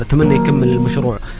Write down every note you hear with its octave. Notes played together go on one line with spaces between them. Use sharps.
C3 D#3 F#3 A#3 A#4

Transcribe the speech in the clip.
أتمنى يكمل المشروع